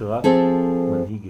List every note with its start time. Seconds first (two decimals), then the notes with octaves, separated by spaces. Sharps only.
0.24 F3 C4 G#4 A4